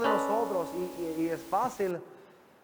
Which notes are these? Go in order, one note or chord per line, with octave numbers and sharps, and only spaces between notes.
C#4 A4 B4 D5 D#5